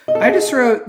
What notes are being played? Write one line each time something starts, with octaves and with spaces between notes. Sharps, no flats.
D#5
A4
D#5
G#4